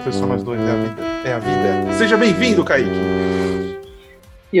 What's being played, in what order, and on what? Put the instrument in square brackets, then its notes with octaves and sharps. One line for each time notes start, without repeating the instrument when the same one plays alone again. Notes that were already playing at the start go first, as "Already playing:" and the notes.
Already playing: [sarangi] B3
[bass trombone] G2
[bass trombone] A2 [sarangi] E4
[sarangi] E4
[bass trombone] G2 [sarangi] F#4
[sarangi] E4
[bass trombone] F#2
[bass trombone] F#2 [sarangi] G4